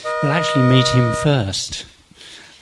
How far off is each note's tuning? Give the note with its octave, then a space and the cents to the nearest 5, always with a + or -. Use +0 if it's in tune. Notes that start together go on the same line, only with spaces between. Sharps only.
A#4 +45 D#5 -10